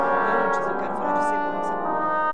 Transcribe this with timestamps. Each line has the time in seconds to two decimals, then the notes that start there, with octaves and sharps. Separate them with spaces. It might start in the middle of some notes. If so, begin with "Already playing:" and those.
Already playing: F#2 D3 G3 A#3 C#4
0.60 C#2 B2 G3
1.00 D4
1.41 C2 A#2 F3 G#3
1.82 D#4